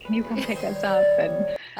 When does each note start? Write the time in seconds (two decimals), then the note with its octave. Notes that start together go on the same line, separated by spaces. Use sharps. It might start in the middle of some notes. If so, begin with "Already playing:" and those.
0.04 E2 B4
0.20 E2
0.37 D#3 C5
0.53 D#3 C5
0.68 G3 C#5
0.85 E3 D5
1.01 D#3 C#5
1.17 D#2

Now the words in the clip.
Can you come pick us up? And,